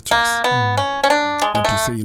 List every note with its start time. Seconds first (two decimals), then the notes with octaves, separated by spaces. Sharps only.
0.11 A#3
0.44 B3
0.77 C#4
1.03 C#4
1.10 D4
1.42 G#3
1.55 G#3
1.64 A3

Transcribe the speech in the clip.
choice. Hmm. Or to say, you